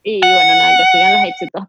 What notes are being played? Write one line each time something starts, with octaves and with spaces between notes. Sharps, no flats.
F#5